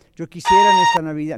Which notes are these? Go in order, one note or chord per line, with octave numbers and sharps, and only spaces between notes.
A#5